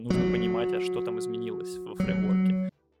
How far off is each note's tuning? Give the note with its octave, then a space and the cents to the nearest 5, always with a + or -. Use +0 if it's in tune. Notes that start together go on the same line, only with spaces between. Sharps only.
F#3 -25
F#3 +15